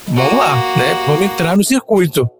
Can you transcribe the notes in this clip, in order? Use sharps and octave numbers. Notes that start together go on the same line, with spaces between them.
A#3 F#4